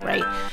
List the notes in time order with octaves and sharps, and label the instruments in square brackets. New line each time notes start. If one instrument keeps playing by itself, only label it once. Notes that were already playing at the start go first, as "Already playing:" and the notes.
Already playing: [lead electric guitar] G2
[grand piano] A6
E6 G6